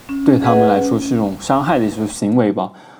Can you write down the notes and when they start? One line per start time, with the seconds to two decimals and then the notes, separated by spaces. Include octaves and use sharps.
0.09 C#4
0.42 G#4 B4 D#5 F#5
0.75 C#4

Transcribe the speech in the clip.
对他们来说是一种伤害的一些行为吧，